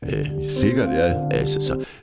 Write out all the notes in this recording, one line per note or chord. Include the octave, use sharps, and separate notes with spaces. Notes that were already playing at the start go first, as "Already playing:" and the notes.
D3
G3
C4
F4
D3
G3
C4